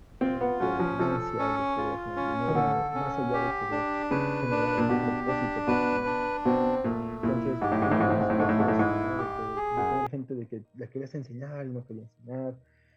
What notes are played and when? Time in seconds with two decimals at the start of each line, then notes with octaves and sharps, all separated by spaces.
0.21 C4 F4
0.41 B3
0.60 F#3 C#4
0.79 F3
0.99 F3 A4
1.39 C#4
1.78 F4
2.16 C#4
2.47 D#3
2.55 D3 A4
2.95 C#4
3.33 G4
3.72 D4
4.11 C#3 B4
4.51 D4
4.77 A#2
4.89 B2 G4
5.28 D4
5.67 B2 B4
6.06 D4
6.45 B2 C4
6.84 A#2 A3
7.23 A#2 E4
7.61 G#2 G4
7.72 A2
7.82 G#2
7.91 A2
8.00 G#2 C4
8.10 A2
8.20 G#2
8.30 A2
8.39 G#2 A3
8.49 A2
8.60 G#2
8.68 A2
8.79 G#2 E4
9.18 G4
9.56 G#4
9.77 F#2